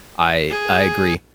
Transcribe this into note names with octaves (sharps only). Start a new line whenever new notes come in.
G#4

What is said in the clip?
I I agree.